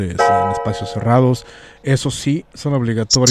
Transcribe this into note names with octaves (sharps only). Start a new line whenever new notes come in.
A#4 C#5 F5 G#5 B5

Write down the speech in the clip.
en espacios cerrados. Eso sí, son obligatorios.